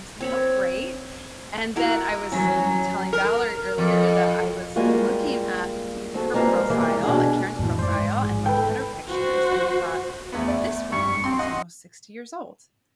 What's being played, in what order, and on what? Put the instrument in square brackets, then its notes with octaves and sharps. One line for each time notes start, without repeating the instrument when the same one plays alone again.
[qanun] C4 C#5 B5
E4 F#4 A#4
[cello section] F#3 [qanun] C#4
[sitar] A#4
F2
[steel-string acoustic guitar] G3 G#3 A#3 F4 F#4
C4 F#4 A4
G3 G#3 A#3 C4 F4 B4
E3 G3 G#3 A#3
B2 D4 G#4
[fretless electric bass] F#2 A2 E3
[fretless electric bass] G#2 [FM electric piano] C5 D5
[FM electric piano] A1 G#4
[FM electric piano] A4 [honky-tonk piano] B4 G5
[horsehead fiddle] F#4 C5
[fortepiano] E2 B3 [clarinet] A3
[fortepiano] D5
[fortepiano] G2 [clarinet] C#6
[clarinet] C4 [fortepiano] C6
[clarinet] D#5 [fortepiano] F#5 C6